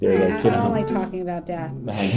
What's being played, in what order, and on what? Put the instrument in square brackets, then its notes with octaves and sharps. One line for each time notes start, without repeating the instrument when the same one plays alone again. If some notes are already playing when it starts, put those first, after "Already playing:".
[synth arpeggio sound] G#3 [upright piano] G#4
[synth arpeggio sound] D4 G#4
[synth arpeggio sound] B2 [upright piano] F#4
[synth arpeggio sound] G#3 C#4 G#4
[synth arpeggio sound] C#3 [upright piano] A4
[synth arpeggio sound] G#3 B3 F#4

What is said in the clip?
They're Right. like I, you I'm know. only talking about death.